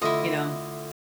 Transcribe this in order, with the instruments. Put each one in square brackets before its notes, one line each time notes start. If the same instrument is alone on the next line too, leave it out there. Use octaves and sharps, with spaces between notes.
[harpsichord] D3 A3 F4 [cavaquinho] E4 D#5